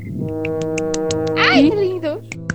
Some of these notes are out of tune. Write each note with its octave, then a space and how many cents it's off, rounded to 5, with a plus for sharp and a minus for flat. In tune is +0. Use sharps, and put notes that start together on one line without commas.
D#3 +25